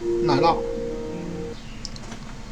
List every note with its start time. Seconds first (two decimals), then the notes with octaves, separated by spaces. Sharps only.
0.01 A#3 F4
0.19 A#3 F4
0.37 D#3 C5
0.54 A#3
0.73 D#3
0.90 D#4
1.08 F2
1.26 D#3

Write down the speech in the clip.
奶酪，